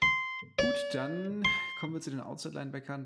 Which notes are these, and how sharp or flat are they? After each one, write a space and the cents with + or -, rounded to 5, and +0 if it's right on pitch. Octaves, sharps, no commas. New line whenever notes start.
C6 -10
D5 -45
C6 +15